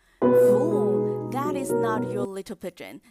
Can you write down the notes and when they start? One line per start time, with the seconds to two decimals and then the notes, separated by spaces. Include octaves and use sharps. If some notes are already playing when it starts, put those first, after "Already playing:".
0.22 B2 B3 B4
0.47 G#3
0.71 B2 G#4
0.96 D#4
1.20 D#4
1.45 F#3
1.69 B2 A#4
1.94 B3